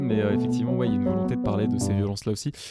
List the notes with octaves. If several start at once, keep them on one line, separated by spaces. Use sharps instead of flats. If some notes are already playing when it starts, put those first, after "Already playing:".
Already playing: F#3
A3
B2
B2
F#3
B3
F#3
B3
F#3
B2
G2